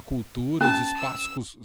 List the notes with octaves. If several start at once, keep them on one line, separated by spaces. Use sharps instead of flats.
C#4 A5
E6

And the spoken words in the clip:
cultura, os espaços